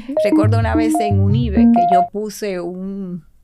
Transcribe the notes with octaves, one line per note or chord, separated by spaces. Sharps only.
D#5
D#4
G#2
E2
D#4
F5
G2
C3
D2
A#3
F5
F5